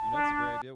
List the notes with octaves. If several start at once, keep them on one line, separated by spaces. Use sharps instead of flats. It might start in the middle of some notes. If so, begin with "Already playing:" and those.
Already playing: A5
D4